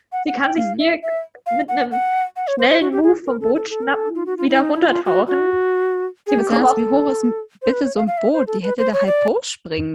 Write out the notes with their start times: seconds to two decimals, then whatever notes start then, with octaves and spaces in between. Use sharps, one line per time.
0.12 F#5
0.27 F#5
0.43 G5
0.57 F5
0.79 E5
1.02 E5
1.46 F5
1.69 F#5
1.92 F#5
2.36 F#5
2.47 C#5
2.59 C5
2.70 C5
2.81 F#4
2.92 G4
3.04 G#4
3.26 A#4
3.41 A4
3.56 A4
3.70 A4
3.83 A#4
3.93 A4
4.15 F4
4.26 F#4
4.38 F4
4.49 E4
4.60 D#4
4.75 E4
4.90 F4
5.05 F#4
5.27 F#4
6.27 G#4
6.39 G4
6.51 G#4
6.61 A4
7.62 C5
7.73 B4
7.84 C#5
7.96 F5
8.07 F5
8.18 E5
8.33 C5
8.47 A4
8.63 B4
8.78 C5
8.93 C#5
9.07 D5